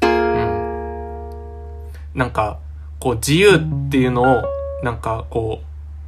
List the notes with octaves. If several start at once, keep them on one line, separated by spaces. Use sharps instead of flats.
A#3 F4 G#4
D#3
C#3
F6
C#5